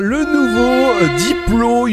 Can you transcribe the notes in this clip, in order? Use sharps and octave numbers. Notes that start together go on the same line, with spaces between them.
F4 F5